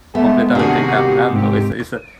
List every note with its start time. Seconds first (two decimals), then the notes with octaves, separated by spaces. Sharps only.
0.15 G#3 A3 B3
0.55 C3 D#3 A#3 D4 F#4 G#4 F#5
0.94 G4
1.31 G#2 C4 G4